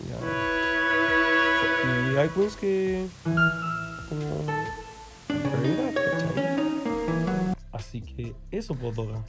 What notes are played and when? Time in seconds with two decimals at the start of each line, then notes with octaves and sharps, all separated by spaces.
0.21 E4 B4 C#5
3.25 E3
3.37 F6
3.62 E6
4.48 A4
5.30 D4
5.45 C#3
5.64 D#4
5.96 C#5
6.12 E3
6.37 C#4
6.58 D#4
6.85 A#3
7.08 E3
7.27 F#3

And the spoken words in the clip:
ya. ¿Qué fue? Y hay queens que. como. Very that, ¿cachai? Así que eso, pues, Doga.